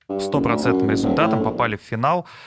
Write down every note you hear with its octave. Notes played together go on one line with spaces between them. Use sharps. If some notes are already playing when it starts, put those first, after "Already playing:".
G2
F#1
D2
F#2
F#1
D#1
A2
A#1
G1